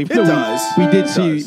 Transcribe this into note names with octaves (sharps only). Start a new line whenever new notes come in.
E4 G5
A5
D4 G5